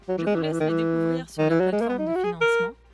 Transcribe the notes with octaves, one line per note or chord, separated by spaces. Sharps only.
F#3
E3
G#3
E3
D#3
E3
D#3
E3
D#3
E3
F#3
G#3
A#3
B3
D#4
E4
F#4
G#4
A#4